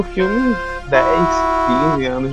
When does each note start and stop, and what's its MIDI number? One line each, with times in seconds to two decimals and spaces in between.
0.20 0.77 72
0.94 1.95 64
0.94 1.95 66